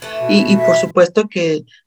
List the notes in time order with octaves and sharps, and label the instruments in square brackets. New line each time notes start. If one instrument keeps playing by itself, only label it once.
[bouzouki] E3 A3
[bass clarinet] B2
[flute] E5